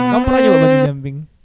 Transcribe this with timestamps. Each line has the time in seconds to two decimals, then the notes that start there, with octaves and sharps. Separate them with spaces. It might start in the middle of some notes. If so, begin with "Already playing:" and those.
Already playing: B3
0.27 C4